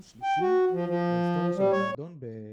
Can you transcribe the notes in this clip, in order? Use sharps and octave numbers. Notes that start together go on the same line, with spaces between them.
G5
F#4
F3
F3
G3
C#5